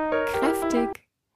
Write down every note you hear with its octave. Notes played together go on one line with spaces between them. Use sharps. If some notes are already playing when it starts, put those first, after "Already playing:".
Already playing: D#4
A#4 C#5
G4 A#4
E4
G4
E4
E4
G4